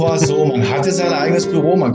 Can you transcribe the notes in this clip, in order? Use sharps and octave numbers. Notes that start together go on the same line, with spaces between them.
G3
G3
G3
G3
C#4
F4
G3
G3
G3